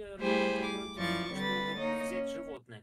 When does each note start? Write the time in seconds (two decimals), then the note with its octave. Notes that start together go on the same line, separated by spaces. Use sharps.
0.19 G3 A3 E4 G4 G#4 C5
0.64 D6
0.96 F#2 E3 F3 D5 C#6 A6
1.32 D3 G3 C4 B4 A6
1.77 A#3 D#4 C#5 D#5
2.12 C#4